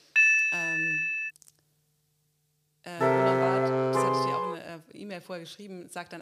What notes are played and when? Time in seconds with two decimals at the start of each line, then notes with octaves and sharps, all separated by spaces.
0.16 A6 E7
3.00 C3 A4 A#4 E5 A5
3.95 G#4 B4 D5 C6